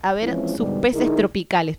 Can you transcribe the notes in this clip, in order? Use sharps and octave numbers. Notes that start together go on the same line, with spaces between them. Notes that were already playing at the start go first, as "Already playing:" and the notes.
E3 F3 G#3 C4 C#4 E4
E2 G#2 B2 D3 G3
D3 G#3 D#4 E4 G#4 A#4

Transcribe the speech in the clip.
a ver sus peces tropicales,